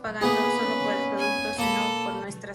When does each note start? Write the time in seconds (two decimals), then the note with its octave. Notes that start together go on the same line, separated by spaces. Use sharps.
0.21 A#3 B3 D#4 G#4 B4
0.63 C#4
1.18 G#5
1.59 A#3 A4 A#5 B5